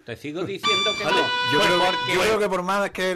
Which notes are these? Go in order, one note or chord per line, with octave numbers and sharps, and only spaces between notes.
D6
B4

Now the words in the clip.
Te sigo diciendo que no. Yo, creo, que por más que...